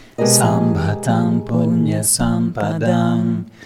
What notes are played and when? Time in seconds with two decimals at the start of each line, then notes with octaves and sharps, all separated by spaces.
0.18 B2 G#3 G4 G#4 A#4 D#5